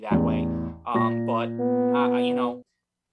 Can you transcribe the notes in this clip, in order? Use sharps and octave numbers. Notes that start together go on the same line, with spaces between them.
A1 E2
A#2 A#6
B3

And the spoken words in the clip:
that way. Um, but uh, you know,